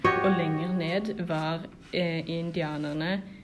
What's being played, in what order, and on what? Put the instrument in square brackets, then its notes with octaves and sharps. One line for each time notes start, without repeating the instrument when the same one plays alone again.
[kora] F#4 G4 C#5 D#5